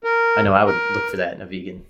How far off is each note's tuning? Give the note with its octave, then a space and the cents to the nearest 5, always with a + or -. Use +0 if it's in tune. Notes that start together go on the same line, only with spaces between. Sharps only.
A#4 -10
A#4 +10